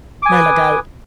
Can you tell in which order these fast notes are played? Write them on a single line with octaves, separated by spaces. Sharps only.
D6 G#5 D#6 B4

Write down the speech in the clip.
Meillä käy